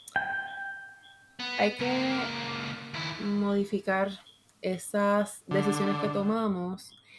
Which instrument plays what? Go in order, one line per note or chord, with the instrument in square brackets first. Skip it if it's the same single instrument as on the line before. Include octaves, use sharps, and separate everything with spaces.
[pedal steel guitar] G5
[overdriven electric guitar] B3
C#2 A#3
D#2 E4
[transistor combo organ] D3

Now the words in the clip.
hay que modificar esas decisiones que tomamos